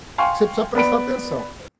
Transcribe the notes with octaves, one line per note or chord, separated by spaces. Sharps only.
F5 G5 G#5 C6 C#6
B3 D5 B5 D7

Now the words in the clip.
que você precisa prestar atenção.